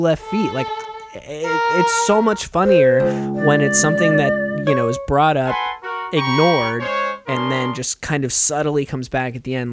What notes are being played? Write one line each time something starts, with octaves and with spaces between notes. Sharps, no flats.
A4
A#4
C5
C#2
D5
C#5
F#4 A4 B4 F#5 G#5 C6
F#4 A#4
G4 G5 A#5 B5 C#6
G#3 C#4 C5 C#5
G3 B3 C#4 D4 A#4 C6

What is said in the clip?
left feet. Like it, it's so much funnier when it's something that you know is brought up, ignored, and then just kind of subtly comes back at the end.